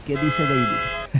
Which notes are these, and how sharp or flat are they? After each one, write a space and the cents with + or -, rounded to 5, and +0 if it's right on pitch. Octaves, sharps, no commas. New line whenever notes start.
G#4 +0 C5 -30 E5 +25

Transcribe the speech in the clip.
¿Qué dice David?